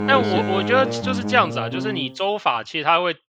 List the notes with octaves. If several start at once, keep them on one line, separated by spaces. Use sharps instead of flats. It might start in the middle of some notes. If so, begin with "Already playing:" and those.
Already playing: G#2
A#2
G2
G#2
A#2
C3